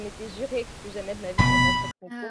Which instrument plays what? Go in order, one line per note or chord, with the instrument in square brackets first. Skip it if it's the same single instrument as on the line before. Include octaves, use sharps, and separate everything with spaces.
[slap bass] F1 B2 B3 [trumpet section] B5